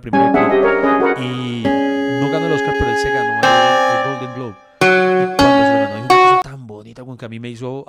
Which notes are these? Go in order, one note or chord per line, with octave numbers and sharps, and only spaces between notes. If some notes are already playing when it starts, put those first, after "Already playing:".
G3 C#4 G#5
C4 D4 G#4 E5 F#5
G4 D#5
A#4 C#5
C#4 G#4 B4 D#5
F#4 A#4 B4 F#5
C#4 G#4 G#5
G#4
C4 D5 G#5
F#3
C#4
F#4